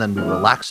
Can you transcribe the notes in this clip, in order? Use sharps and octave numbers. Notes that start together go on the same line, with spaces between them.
C#3 E3 G#3 B3 E4 F6
D6
D#6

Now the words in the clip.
then we relax